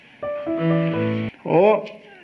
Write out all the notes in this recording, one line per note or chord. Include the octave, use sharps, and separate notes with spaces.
D5
E4
E3
D5
A2 B4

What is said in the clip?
Og